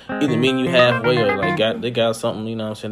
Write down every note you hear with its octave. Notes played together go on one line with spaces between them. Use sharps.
G#3 C4
D#3
C4
F3
D#5
A#3
C5
D#3 A#4
F4
C4
G#4
D#3 F4